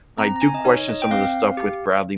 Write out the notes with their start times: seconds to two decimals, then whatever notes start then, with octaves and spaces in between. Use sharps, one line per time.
0.18 C4 A#5
0.36 A#5
0.42 G#5
0.54 D#5
0.64 D#4 C#5
0.89 D#5
1.02 G5
1.11 C4 F5
1.57 G4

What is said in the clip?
I do question some of the stuff with Bradley.